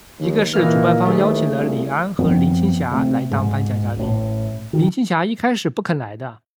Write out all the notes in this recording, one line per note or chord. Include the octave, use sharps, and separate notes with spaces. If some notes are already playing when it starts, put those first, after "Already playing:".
D#2
A#2 E3 A#3 D#5 F6
D#2 E3 A3 G#4
C2 A#2
F#2 F3 B3 C4
C3 A3 A#3 C4
D1 G#2 G#3
A1 A2
D#3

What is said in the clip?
一个是主办方邀请了李安和林青霞来当颁奖嘉宾，林青霞一开始不肯来的，